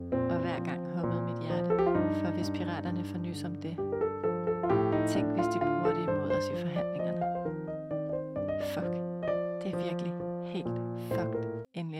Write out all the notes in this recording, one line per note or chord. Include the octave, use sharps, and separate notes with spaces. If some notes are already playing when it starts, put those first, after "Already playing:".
Already playing: F2
A#2 C4
F3
A#2
F3
A4
G4
F4
G2 D#4
G2
G2
D3
G2 G4
A#4
A4
F3 A4
A4
F4
A2 G4
D#4
A2 D4
F4
D3 F4
A4
G2 C5
C5
F3
D5
F3 D#5
F5
C5
D#3 A#4
D#5
D#3 D5
D5
C5
G2 D5
D#5
D5
F3
D#5
F3 D5
F3
F3
A#2
A2 C5
A#4